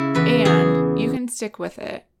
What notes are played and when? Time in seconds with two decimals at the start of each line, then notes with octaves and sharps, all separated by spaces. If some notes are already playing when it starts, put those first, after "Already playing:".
Already playing: C#3 E4
0.15 E2 B4
0.45 E2 G#4